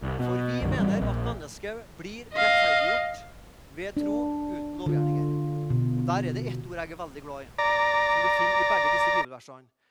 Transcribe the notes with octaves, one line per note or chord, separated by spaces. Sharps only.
C2
B2
C2 G2 D#3
A1 G3 C4
A#1 A#2
D#5 F5
D4
D3 F4
B2
D5 A#5